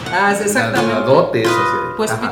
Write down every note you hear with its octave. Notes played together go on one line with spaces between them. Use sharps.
F#5
F4 C#5 G#5
F4 B4 D#5